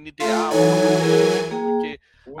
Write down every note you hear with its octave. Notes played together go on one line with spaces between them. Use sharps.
A3 F4
E3 F#3 D#4 A4 C#5 G#5
E4 G#4 A#4
A#3 G#4 G5